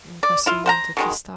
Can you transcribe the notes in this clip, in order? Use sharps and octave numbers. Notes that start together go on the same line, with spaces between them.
D5
E4 F4
C5 F#5 A#5
B2 D#3 G#3